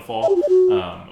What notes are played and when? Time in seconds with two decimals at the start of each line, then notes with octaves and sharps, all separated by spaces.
0.23 E5
0.29 G4
0.36 F4
0.42 D5
0.49 F#4